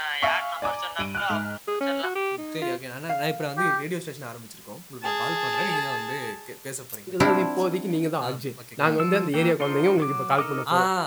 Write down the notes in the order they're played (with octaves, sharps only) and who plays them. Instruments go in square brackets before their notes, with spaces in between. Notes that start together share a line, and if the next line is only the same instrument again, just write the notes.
[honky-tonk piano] E5 F5 G#5 C#6
D5 G#5 A#5 D6
G2 D7 D#7
F6 F#6
G#2
[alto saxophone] G#4
C#4
F#4
G4
D#4
F4
[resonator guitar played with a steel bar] F5
[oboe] G4
[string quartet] G#4 A5
[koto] F3 C4 D4 E4
[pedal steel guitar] F3 E6
E3 A#3 G5
D4 D#4 F4 C5 C6
F#3 D6
D#4 A4 A#4 D#5 D6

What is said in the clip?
யார் நம்பர் சொன்னாங்களோ அவங்க பிடிச்சிடலாம். ம், சரி ஓகே நான் நான் இப்போ வந்து ரேடியோ ஸ்டேஷன் ஆரம்பிச்சிருக்கோம். உங்களுக்கு நான் கால் பண்றேன். நீங்க தான் வந்து பேச போறீங்க. அதாவது இப்போதைக்கு நீங்க தான் ஆச்சு okay. நாங்க வந்து அந்த ஏரியா குழந்தைங்க உங்களுக்கு இப்ப கால் பண்ண ஆ போறோம்.